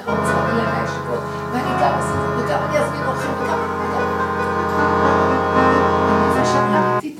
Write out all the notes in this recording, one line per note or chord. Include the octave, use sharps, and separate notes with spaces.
F2 C#3 E3 G#3 A#4
B4
C5
C5
B4
F#4
G4
G#4
A#4
B4
F2 C3 D#3 G#3 C5
B4
A#4
A4
G#4
B4
C5
B4
F4
D4
C#4
C4
C4
B2 G#3 C4
C#4
D#4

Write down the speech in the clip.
ארוץ להביא להם מהישיבות ואני גם אעשה את זה וגם אני אזמין אורחים וגם, וגם. ופתאום הנפש האמיתית,